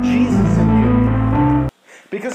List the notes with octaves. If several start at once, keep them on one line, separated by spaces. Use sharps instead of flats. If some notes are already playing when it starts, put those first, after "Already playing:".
Already playing: G1 G2 B3
A1 A2 G3
E3
A3
A3
B3
C4
C2 C3 D4